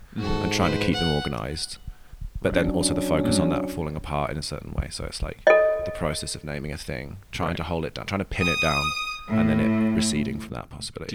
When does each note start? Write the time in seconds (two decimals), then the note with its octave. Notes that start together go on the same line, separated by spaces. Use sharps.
0.19 G#2 F#4 A4
0.60 B4 C5
0.93 F#5
2.51 F#3 C#4 D4
5.47 A4 D#5
8.40 D#6
9.29 A2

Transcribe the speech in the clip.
Mhm. and trying to keep them organized, but then also the focus on Mhm. that falling apart in a certain way. So it's like the process of naming a thing, trying Right. to hold it down, trying to pin it down, and then it receding from that possibility.